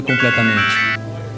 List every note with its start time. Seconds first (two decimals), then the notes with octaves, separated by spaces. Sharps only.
0.07 F6 F#6 B6 C#7 E7 G7
0.19 C#6 F#6 G#6 B6 F7
0.31 C7 C#7 E7
0.45 F#6 A#6
0.57 E6 G6 G#6 D7 F#7
0.75 A6 B6 C#7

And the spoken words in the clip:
completamente.